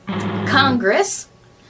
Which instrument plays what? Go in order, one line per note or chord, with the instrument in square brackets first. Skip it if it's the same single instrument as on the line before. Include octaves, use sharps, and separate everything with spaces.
[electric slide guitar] G#2 C3 E3 F#3 G3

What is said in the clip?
Congress,